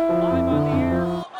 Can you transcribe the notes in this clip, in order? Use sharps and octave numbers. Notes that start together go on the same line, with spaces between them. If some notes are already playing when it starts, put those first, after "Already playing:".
Already playing: E4
F3
F2
D3
F2
F3